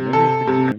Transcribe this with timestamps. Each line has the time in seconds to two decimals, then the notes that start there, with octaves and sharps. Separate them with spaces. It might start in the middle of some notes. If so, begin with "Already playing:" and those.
Already playing: C3
0.13 A4
0.47 C3